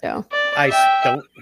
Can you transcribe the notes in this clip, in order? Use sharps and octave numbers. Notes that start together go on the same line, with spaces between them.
D5
E5 G5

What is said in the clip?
No. I don't